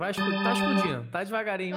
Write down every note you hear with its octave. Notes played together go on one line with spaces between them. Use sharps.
G3 A5 D#6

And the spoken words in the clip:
Vai tá explodindo, tá devagarinho.